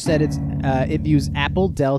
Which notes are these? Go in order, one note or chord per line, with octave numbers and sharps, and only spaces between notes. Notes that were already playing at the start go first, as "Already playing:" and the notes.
F#1 D2 A2 C#4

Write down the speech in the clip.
said it's, uh, it views Apple, Dell